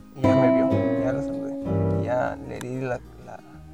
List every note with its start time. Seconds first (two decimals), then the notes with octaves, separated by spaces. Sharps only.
0.24 C4 E4
0.70 A#2 G#3 C4 C#4
1.65 G2 E3 G3 A#3